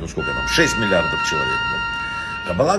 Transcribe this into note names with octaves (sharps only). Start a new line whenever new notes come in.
A#5 F6